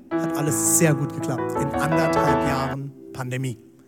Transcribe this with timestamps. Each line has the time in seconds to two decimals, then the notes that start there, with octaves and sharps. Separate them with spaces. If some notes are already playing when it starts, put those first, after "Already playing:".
0.11 E3 E4
0.30 E3
0.48 A2
0.66 E3
0.83 A2
1.01 A2
1.20 E3 E4
1.37 A2 F#4 B4
1.55 E2 A4 C#5
1.74 E2 C#5 F#5
1.92 E3 B4 E5
2.04 B4 E5
2.09 E3
2.16 A4 C#5
2.27 E2 E4 A4
2.45 E2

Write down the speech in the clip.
hat alles sehr gut geklappt in anderthalb Jahren Pandemie.